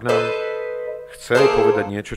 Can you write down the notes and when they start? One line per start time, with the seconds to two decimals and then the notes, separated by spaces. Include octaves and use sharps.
0.09 A4 B4 C5 D#5
1.35 A#3 G#4 A4 C5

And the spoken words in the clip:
nám chce aj povedať niečo,